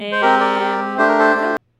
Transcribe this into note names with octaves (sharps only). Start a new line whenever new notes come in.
C5
C4 G4 A#4
A#4 D5
C4 G4
A3 D4 G4 C5
A#4
A4 C5
A3 D4 G4